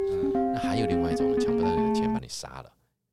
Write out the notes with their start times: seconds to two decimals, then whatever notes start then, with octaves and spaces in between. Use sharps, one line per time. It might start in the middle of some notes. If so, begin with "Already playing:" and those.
Already playing: G4
0.23 C#4
0.35 C4 F5
0.63 C4
0.77 G#4
0.92 C4
1.11 B3
1.20 C4 G#4
1.37 B3
1.48 A#3
1.63 A5
1.77 A3